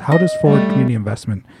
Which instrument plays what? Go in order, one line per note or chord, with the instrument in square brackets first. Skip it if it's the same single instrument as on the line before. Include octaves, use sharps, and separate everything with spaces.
[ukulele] D#5
[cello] G3 A3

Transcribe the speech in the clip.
How does Forward Community Investment